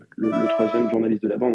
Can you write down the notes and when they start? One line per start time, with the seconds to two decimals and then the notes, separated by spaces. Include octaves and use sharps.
0.23 D5
0.32 E4 E5
0.45 D5
0.58 E4 E5
0.72 E5